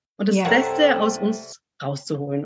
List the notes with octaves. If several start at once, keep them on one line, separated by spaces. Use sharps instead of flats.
C2 C4 A4 A#4 C#5 F#5 C7